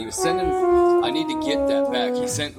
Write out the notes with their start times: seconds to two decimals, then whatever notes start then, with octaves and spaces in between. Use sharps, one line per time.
0.18 F#4
0.60 F4
1.03 D#4
1.44 C#4
1.87 B3